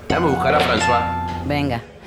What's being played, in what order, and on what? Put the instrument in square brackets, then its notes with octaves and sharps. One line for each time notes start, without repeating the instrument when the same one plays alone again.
[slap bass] F2 B2 F3 [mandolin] F#5
[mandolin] F5 A5